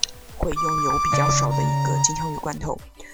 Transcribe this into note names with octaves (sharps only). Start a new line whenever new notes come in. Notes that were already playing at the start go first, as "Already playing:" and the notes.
D6
C#3 D5
A#5